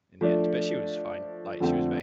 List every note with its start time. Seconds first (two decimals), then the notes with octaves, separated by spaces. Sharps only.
0.21 F3 A3 D4
1.60 F2 D3 F3 A3 C4